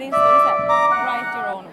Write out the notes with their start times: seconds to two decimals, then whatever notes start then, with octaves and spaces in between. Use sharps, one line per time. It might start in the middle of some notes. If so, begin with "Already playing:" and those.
0.12 D5 E5
0.69 A#5 D6
0.91 F#5